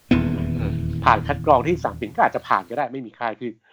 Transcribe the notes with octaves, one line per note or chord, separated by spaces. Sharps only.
D#1 E2 E3 B3